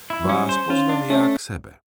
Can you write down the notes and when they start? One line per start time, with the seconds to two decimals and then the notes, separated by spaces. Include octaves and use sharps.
0.10 E4
0.25 F#3
0.29 G3 C#4
0.49 C5
0.70 C#4 F4
0.89 D4
1.10 A3 C#4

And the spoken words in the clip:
vás pozvem ja k sebe,